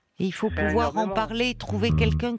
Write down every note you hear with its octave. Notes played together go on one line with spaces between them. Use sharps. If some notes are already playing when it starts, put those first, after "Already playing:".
E2
D#1
G2
D#2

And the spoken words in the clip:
Et il faut pouvoir en parler trouver quelqu'un